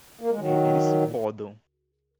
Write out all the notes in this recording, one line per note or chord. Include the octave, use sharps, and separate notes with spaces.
A#3
G#3
D#3 F#3
A#2